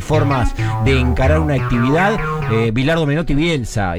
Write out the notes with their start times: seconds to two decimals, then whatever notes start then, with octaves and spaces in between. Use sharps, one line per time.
0.13 A2
0.31 C#4
0.58 A2
0.87 D#2
1.24 E2
1.58 B2
1.74 C3
1.98 D3
2.18 D#3
2.42 C#3